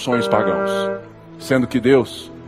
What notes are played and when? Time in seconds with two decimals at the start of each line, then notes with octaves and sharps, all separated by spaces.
0.12 G3 A#4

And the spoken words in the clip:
sonhos pagãos, sendo que Deus